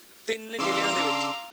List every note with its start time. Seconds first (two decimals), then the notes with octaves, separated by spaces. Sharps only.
0.59 C#3 E3 G3 F5 A#5 C6 D6 E6
0.96 C#3 D4